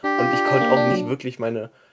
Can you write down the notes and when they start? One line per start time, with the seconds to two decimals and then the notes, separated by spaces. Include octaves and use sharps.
0.04 D4 G4
0.18 F4
0.33 D4
0.47 D4
0.61 A#3
0.77 D4
0.91 F#3